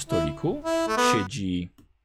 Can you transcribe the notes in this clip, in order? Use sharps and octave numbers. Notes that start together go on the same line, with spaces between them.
E4
E4
A3
B3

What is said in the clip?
stoliku siedzi